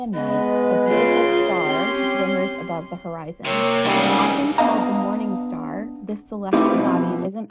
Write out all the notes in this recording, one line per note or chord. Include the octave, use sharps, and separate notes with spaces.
G#3 B3 B4 D#5
C#3 F4 C6
C4 C#4 G4
C3 A#3 C#5
G#2 C#3 G3
B3 D4 D#5 F5 A#5
A3 B3 C4 D#4 E4 G4
F2 B2